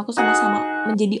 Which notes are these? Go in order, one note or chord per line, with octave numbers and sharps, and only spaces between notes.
D#4 F#4 G#4 F#5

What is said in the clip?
aku sama-sama menjadi